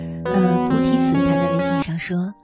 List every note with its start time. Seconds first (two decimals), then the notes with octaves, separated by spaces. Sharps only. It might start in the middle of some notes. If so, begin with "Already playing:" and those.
Already playing: E2
0.25 F#3 B3
0.70 E2 C4
1.14 F2 C#4
1.59 C#4